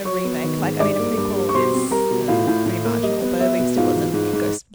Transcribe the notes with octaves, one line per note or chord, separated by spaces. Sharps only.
F#3 C#5 C#6
B3
D#3
G#2
G2 D5 D6
A#3
G2
G3
C#6
B2 C5 C6
C4
G3 A#4 A#5
B2
A2 F4 F5
A2
A2
A#3
G3 D#5
B3
B3 E5
B2
G#2 F4 F5
E3
G#2
G#2